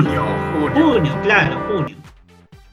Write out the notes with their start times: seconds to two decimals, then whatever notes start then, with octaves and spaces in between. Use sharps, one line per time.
0.05 F2 D3
0.27 G3
0.49 E3
0.70 D4
0.92 F2
1.13 G3
1.35 E3
1.57 D4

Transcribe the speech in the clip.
Junio, junio. Junio, claro, junio.